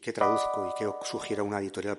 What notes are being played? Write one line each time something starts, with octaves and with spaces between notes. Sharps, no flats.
D5 D#5 F#5 B5 D6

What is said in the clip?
qué traduzco? ¿Y qué sugiera una editorial